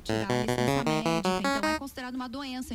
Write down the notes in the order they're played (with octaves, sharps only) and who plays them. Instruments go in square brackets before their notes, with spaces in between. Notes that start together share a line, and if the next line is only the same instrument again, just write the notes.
[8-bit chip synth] A2
B2
B2
B2
C#3
D#3
E3
F#3
C#4
D#4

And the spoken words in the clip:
tirar a licença médica. Então é considerado uma doença.